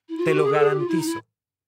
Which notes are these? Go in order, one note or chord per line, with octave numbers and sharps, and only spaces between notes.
E4
F4
F#4
G4
G#4
A4
G#4
G4
F4
E4
D#4
E4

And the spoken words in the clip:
te lo garantizo,